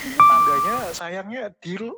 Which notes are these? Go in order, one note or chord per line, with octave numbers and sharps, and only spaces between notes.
D6